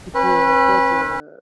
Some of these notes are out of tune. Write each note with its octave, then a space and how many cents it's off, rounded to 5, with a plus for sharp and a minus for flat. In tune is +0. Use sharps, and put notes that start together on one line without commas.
C#4 -45 B4 -20